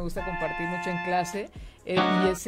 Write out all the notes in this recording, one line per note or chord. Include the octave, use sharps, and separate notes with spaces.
F4 A5
F#3 D4 F#4 A#4 D#5 F#5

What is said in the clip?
gusta compartir mucho en clase, eh, y es